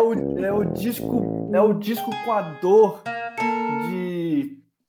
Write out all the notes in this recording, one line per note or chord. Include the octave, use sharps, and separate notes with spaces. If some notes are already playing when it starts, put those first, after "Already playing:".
C#2
E1
A1
G#3
G5
G#4
A#3
A#3 A4 A#4 C#7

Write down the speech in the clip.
o, é o disco, é o disco com a dor de